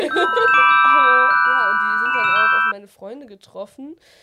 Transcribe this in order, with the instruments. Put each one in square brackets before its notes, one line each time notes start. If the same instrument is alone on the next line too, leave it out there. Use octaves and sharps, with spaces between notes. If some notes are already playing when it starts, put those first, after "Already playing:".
[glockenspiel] E6 G6
B5
E6 G6
E7
B5 D6 D7
E6 G6
B5 D6 D7
E6 G6
B5
F#6
B5
F#6
B5
F#6
B5 E7
D7
E6 F#6 E7
C#6 G6 G7
G6